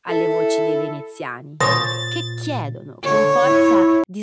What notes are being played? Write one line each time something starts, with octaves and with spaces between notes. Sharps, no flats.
E4 A4
A#2 C5 C#5 C6 D#6 A6 A#6
D3 C#5
E4